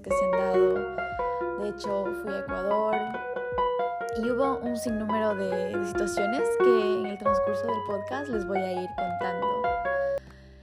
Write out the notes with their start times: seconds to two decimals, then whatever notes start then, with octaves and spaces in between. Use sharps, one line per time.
0.11 C#5
0.33 A#4
0.54 F#4
0.76 F5
0.98 F5
1.19 B4
1.41 F4
1.62 F4
1.84 B4
2.05 F4
2.27 C#4
2.49 C#4
2.71 B5
2.93 F#5
3.14 B4
3.36 B4
3.58 B5
3.79 F5
4.00 A#4
4.23 A#4
4.44 F#5
4.66 D#5
4.87 G#4
5.09 B5
5.30 B4
5.52 G#4
5.74 F4
5.95 F4
6.17 F5
6.38 A#4
6.60 F#4
6.81 F#4
7.04 F#5
7.25 C#5
7.47 G#4
7.68 B5
7.90 D#5
8.12 G#4
8.33 F4
8.55 F#5
8.77 G#5
8.98 F5
9.21 B4
9.42 B5
9.64 F5
9.85 C#5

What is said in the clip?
que se han dado. De hecho, fui a Ecuador y hubo un sinnúmero de, de situaciones que en el transcurso del podcast les voy a ir contando.